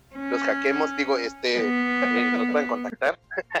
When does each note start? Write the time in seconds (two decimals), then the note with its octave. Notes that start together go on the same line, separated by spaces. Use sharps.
0.16 C#4
1.57 B3